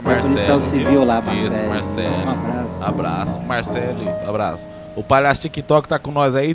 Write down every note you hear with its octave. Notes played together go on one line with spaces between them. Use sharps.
F1 G4
E2 C#3
B1 C#5
A#2 F#3 A3
F#1
F#2 D3 F3
F1
D#2 D3 F3
A#1
G#2 F3 G#3
D#5